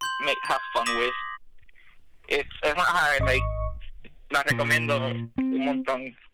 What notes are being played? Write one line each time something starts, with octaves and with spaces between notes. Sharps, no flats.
C6 G6 F#7
G#6
D6 D#6 A#6 B6 F#7
G#1 D#5 C#6
A#2
C4